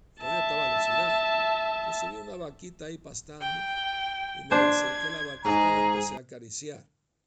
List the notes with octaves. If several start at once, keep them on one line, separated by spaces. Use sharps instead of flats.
E5 A5
G5
D4 C5 G#6
G#2 G#4 A#5